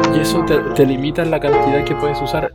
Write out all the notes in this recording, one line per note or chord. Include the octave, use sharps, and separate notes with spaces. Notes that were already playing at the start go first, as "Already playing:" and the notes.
Already playing: A2 E3 C5
A#2
A4
A#2 G#4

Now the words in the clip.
Y eso No, te, bueno. te limita en la cantidad que puedes usar.